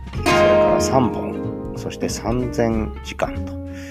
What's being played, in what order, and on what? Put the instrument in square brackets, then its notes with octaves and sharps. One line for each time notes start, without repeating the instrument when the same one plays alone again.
[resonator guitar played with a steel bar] D#3 G#3 A#3 D#4 F4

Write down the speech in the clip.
それから3本、そして3000時間と